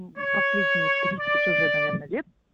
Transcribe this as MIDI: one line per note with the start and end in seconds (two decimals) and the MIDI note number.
0.18 1.12 73
1.19 1.92 74